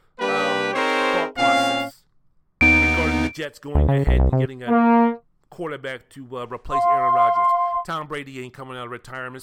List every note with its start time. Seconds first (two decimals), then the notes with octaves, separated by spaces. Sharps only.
0.19 G3 A#3 D4 G4 B4
0.74 C4 D#4 G#4 A#4 C5 C#5
1.38 A#2 C4 C#4 F5
2.61 D#2 B3 D#4 D7
3.75 D2
3.88 C#3
4.07 B1
4.19 C2
4.33 C3
4.69 A#3
6.71 F5 C6